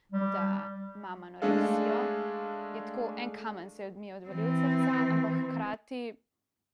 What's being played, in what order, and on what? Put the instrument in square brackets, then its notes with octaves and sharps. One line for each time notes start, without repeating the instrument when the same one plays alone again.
[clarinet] G3
[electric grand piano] G#3 A3 D4 G#4 A4 F5
[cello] E3 C4